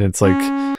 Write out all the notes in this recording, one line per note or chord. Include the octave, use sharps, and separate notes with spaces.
C#4